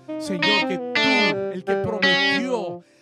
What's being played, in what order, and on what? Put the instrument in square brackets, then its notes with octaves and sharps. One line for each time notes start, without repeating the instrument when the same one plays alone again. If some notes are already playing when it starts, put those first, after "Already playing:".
[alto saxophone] D#4
D4
D4
[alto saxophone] C#4 [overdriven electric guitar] D#4
[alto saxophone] C4
B3
[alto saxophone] A3 [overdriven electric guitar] D4
[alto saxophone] G#3
G3
G3
F#3
[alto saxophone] F#3 [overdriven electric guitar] C#4
[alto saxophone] G3
F#3
F3